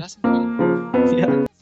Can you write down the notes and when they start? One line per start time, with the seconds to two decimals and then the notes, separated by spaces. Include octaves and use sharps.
0.24 F2 A#3
0.59 C#3 F3
0.93 F2 B3
1.28 C#3